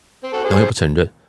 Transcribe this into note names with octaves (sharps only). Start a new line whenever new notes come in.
C4
F#4 A4
G#4 C5